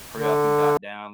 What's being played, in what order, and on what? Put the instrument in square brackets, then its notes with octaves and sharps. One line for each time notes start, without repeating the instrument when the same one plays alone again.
[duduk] D3